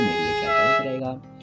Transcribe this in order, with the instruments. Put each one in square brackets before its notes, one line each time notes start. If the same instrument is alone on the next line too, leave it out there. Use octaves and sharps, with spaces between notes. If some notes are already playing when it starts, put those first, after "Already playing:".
Already playing: [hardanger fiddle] G#4
[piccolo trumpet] E5